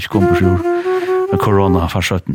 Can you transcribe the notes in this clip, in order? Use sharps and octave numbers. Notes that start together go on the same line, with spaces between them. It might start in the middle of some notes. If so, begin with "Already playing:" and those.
E4
F4
F4
E4
F4
F#4
F4
F#4
G4
G4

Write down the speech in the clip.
ikke kom på sjur korona-farsøtten,